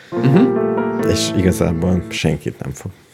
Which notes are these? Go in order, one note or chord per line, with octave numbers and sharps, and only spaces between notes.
A#2 F3 F4
G3 G4
A3 A4
A#3 A#4
A2 E3 A3 A4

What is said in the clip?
Uh-huh. és igazából senkit nem fog.